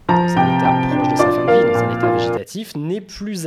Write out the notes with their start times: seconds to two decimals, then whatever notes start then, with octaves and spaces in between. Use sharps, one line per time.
0.09 F3 A#5
0.37 C3 G5
0.65 C3 G5
0.91 D4
1.19 F4 D5
1.48 A#3 F5
1.75 A#2
2.03 F4